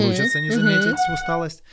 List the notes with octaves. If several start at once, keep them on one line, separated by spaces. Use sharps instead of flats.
A#6
F#6
F#5